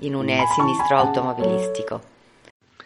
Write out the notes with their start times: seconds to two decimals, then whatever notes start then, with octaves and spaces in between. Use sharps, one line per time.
0.19 A2
0.39 G#5 B5
0.51 B5
0.59 E3 A5 C#6
0.79 G#5 B5
0.99 C#3 F#5 A5
1.40 F#3 A4 C#5